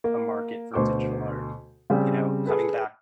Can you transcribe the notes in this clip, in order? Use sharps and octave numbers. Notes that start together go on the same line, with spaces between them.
A#3
D2 B2 C5 C#6 D6
C#3 G3 C4
G#4 A4 B4